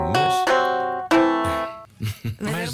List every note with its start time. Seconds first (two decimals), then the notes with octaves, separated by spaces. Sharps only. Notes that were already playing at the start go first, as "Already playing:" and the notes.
Already playing: C3 F#3 C4
0.15 F#4
0.47 C3 F#3 C4 F#4
1.11 E3 A3 C4 E4